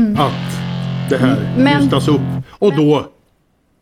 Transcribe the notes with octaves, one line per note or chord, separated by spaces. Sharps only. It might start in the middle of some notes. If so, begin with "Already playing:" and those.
C3 F3